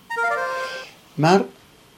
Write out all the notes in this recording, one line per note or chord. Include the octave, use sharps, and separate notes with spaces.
A#5
A#4
F5
D5
C5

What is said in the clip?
Maar